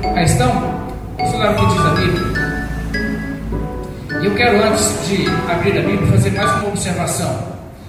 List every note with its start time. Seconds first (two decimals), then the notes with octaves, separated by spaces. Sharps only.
0.03 G#2 F#3 A3 E4 F#5
0.61 F#2 E3 B3 F#4 A4
1.19 C#3 E3 A3 F#5
1.58 A5 C#6
1.77 A2 F#3 A3 D6 F#6
1.96 E6 G#6
2.16 E6 G#6
2.35 F#2 D3 A3 F#6 A6
2.93 C#3 G#3 C#4 G#6 B6
3.52 D3 F#3 B3 F#4 B4
4.09 D3 A3 D4 F#6 A6
4.68 G#3 B3 D4
5.26 A2 E3 B3 F#4 E6 G#6
5.84 E3 B3 D4
6.36 G#6
6.43 D3 D6 F#6